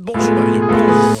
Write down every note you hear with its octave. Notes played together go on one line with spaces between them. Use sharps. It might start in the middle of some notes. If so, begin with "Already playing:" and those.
A2 G#3 B3 F4 A4
G#4
A2 G#3 B3 F4 A4
G#4 B4